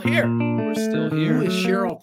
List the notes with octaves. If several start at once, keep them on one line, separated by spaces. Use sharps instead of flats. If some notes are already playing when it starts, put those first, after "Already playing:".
A#2
A#2
D4
A3
A3
D#3
D#3
A3
F#3
A#3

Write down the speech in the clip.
here. We're still here. Who is Cheryl